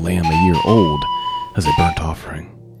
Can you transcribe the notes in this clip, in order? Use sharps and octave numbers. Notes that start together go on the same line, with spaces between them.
G#5
A5
A#5
C6
B5
A#5
G5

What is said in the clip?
lamb a year old as a burnt offering,